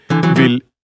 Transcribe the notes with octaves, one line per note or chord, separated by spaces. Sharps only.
D3 E3
E3 F#3
E3 F#3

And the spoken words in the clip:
vil